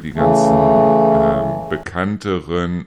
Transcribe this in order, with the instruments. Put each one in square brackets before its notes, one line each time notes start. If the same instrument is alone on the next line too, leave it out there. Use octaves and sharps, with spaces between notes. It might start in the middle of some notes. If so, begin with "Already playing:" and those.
[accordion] C#3 E3 A3